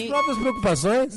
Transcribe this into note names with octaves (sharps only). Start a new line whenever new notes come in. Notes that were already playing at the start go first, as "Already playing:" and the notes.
C#6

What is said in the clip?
é em- próprias preocupações.